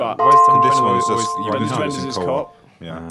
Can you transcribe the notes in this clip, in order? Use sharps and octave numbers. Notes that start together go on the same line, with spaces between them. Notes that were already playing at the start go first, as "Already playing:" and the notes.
A4 F5 C6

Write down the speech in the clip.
But why is Dungeon this Defenders one's always just- always you right can Defenders in is co-op. co-op, Yeah.